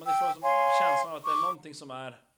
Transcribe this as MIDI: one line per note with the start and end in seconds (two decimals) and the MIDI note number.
0.06 0.30 79
0.06 0.30 88
0.42 1.02 73
0.42 1.02 77
0.42 1.02 80
0.42 1.02 84
1.25 1.50 85
1.25 1.50 86